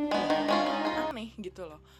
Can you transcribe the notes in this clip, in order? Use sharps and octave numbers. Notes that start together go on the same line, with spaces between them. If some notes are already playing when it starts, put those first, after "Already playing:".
Already playing: D4
G#3 B3
D#3 D4
G#3 C#4 F4
C#4 D#4
F4 G#4